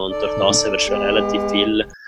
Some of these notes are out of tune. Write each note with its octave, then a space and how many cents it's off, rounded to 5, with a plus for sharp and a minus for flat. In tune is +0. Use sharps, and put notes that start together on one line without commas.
D#4 -30 A4 +0 D5 +0
G#3 -5 B3 +0 G4 +40